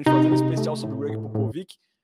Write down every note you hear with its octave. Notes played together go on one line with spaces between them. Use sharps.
C3 D#4
C3
A3
A2
A2
A2